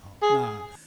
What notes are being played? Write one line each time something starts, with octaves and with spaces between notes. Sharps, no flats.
G#4